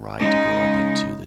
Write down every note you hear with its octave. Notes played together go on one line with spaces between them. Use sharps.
C#3 G#3 D#4